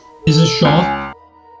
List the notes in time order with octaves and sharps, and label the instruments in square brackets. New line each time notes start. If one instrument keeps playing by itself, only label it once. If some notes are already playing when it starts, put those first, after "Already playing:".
[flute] A4
[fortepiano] C#2 [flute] G#5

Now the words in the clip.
Is this Shaw?